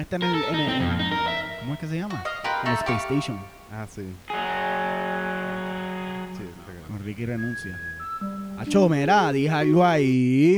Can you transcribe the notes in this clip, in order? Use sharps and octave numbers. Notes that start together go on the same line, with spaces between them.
A#4
A4
D#4
C4
F2
D#4
A#4
E5
F#4
D#5 F5
F4 G4 A#4 B4
A3 D#4 A4 C#6
G4 F5 C#6
F#3 G#4
G#6
E6
G3
D4
G#4
F#4